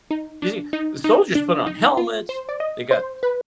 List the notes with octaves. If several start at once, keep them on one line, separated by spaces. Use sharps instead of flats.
D#4
D4
D#4
D#4
D4
D#4
F4
C5
D5
D#5
C5
B4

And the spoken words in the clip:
You see, the soldiers put on helmets, they got